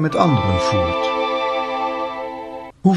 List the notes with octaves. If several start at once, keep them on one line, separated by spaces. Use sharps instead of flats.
C4 E4 A4 D6